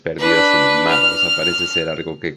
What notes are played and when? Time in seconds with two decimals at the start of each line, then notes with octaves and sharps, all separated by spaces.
0.19 D4 B4
0.90 F6